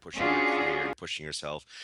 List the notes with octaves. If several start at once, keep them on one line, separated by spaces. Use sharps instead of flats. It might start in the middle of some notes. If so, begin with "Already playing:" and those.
C#4 D4 F4 F#4 G#4